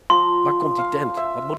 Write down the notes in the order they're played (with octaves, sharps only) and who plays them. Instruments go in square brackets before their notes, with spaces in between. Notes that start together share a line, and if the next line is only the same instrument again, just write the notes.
[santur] F3 A#5 [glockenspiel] C6
[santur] F5
E5